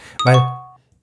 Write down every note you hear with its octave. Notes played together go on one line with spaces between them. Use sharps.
D#6
F#5
C#6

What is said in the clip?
weil